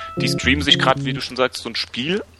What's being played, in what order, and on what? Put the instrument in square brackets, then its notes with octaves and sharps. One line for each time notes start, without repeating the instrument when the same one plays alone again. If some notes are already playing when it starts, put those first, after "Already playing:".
Already playing: [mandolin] E5
[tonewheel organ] C#3 F3
E2
C#3 F3
C#3